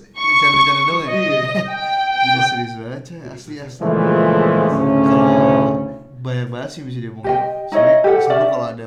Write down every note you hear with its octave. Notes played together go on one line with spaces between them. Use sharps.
C#6
D#5
G5
G5
A#2 C#3 E3 F3 G#3 A3
D2 A2 C#3 C#4
G4 D#5 G5
D#4 E4 C#5 D#5
G4 A4 D#5 F#5
C#4 D5 E5